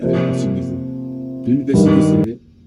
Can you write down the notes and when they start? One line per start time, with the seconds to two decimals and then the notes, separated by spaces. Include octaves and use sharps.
0.02 C3 F3 A#3
1.74 G2 D#3 G3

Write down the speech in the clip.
à être à ce niveau. L'université, c'est